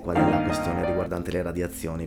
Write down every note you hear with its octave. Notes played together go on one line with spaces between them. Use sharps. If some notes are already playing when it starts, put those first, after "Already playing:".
G2 D#3 A#3 F5
D#5
F5
D#5
D5